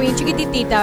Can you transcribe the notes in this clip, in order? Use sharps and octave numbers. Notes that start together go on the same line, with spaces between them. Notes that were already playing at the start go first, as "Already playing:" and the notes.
Already playing: C#3 A#3
F3
C#4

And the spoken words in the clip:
bien chiquititita,